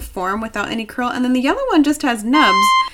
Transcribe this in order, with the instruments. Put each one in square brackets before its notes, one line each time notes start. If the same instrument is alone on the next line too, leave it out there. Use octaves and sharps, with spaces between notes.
[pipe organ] C6